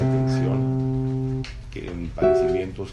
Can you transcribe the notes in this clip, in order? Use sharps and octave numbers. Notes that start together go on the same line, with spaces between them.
C3
F#4 G4 E5